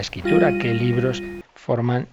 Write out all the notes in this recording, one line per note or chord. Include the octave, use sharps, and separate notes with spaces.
G3 F4 A#6 D#7